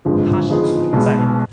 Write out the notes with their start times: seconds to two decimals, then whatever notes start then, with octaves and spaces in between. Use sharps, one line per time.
0.05 G#1 G2 D3 F3 G#3
0.49 G#2 F3 B3 D#4 G#4
0.93 B1 B2 G#3 B3